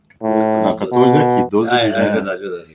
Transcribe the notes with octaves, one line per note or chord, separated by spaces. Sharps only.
A2
B2